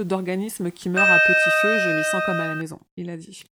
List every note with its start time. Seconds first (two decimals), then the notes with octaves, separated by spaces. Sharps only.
0.97 D#5 G6 E7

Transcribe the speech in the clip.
d'organismes qui meurent à petit feu. Je m'y sens comme à la maison, il a dit.